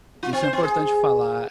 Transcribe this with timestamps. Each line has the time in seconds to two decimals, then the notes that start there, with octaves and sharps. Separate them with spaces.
0.23 F4
0.33 C4
0.43 C5
0.53 C4
0.63 G#4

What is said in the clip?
Isso é importante falar.